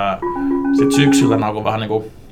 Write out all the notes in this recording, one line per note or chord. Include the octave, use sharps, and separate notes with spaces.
F4
C#4
F4
C#4
G#4
C#4
C#4
F4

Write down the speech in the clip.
Sitten syksyllä mä alkoin vähän niinku